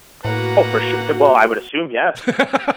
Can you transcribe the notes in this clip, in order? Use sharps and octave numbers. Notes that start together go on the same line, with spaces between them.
A2 A#3 F#4 B4 F#5 A#5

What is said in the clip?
Oh, for sure. Well, I would assume yes.